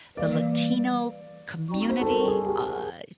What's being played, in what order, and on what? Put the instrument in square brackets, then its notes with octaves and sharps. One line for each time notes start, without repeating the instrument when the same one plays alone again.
[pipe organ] E3 G3 A#3 [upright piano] D5
[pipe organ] G3 C4 D#4 F#4
[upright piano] C5
A4
A#4
G#4
G4
G#4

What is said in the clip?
the Latino community. Uh,